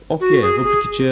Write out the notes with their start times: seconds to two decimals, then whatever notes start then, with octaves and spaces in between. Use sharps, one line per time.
0.20 F#4
0.41 G#4
0.63 G#4